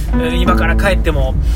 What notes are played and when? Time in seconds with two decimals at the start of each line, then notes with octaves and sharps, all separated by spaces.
0.13 B3
0.46 A2